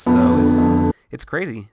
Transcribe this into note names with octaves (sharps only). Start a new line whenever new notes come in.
F2 B3
D3
F2